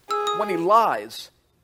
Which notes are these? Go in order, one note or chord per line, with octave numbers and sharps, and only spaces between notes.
G#4 E6
D#6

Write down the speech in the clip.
When he lies,